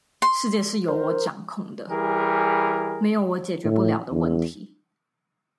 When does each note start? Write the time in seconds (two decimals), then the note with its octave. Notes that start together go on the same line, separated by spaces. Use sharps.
0.22 C6
0.88 A#4 C5
1.89 E3 G3 G#4 A#4
3.65 A2
4.11 E2